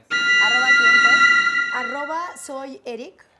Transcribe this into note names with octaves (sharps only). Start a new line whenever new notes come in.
F6 B6